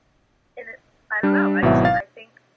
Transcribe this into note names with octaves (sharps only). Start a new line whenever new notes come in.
G3 D4
G#1 B2 F#3 E4 E5
F5 A6